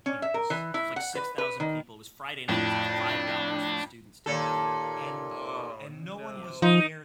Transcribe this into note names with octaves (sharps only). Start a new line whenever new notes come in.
C#4
E5
A#4
E3
E4
F#5
B4
B4
D#3
F2 A2 D4
D#2 A#2 A4
F3 D#4